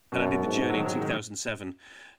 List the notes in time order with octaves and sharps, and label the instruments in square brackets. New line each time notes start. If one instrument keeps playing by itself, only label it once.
[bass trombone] F#2 [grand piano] B2
[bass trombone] G#2
[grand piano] F#3
[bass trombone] G#2 [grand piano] D#3
[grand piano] F#3
D#3